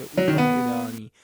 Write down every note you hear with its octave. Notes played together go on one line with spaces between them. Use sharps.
F#3
D#3
B3